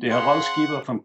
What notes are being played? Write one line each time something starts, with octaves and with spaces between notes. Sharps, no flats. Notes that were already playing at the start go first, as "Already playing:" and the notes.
C#3 F#5 C6